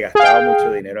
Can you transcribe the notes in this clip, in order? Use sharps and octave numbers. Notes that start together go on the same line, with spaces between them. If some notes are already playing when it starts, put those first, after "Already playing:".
G#4 F5 G5